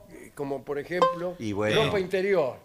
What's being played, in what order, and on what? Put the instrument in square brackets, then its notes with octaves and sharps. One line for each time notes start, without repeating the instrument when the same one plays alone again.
[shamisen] C5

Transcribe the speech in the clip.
eh, como por ejemplo Y bueno. ropa interior.